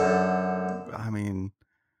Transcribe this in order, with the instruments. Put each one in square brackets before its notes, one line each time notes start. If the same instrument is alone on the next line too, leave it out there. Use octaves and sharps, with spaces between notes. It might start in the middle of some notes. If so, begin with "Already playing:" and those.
Already playing: [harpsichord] F#2 D3 A4